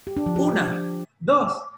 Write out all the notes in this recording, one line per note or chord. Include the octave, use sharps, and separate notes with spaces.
G4
D4
F3
G4